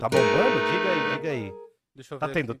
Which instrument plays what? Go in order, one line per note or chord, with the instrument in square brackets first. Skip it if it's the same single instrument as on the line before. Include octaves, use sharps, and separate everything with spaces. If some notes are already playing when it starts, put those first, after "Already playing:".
[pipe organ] A3 D#4 B4 [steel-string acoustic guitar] G#4 A#4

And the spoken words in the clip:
Tá aqui, bombando? cara, Diga tá aí, bombando. diga aí. Deixa eu Tá ver tendo aqui.